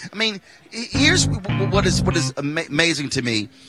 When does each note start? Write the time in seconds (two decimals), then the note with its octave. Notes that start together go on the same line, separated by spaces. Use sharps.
0.94 G1 F2 C#4
1.49 A#2 D3
1.73 F#1 B1
2.10 C3